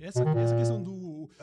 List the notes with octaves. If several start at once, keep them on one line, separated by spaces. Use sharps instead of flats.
B2
D#3
A#2